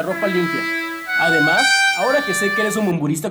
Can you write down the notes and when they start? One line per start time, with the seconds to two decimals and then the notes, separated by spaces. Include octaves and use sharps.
0.11 E4
1.07 F#5
1.57 G5
2.02 D5